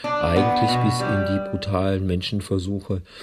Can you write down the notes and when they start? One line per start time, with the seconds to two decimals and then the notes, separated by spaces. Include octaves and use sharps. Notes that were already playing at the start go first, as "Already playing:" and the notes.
0.04 D4
0.36 B3
0.68 B2
1.00 G3